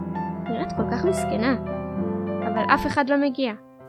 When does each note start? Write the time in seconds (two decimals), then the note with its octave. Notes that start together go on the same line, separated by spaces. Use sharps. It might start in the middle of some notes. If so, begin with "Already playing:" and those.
Already playing: F2 E3 G3
0.15 A5
0.46 F5
0.75 E2 B2 G3
1.06 E5
1.17 F5
1.29 E5
1.66 D5
1.96 G2 F3 A3
2.27 D5
2.42 F5
2.56 B5
2.72 A5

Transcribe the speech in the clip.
נראית כל כך מסכנה, אבל אף אחד לא מגיע.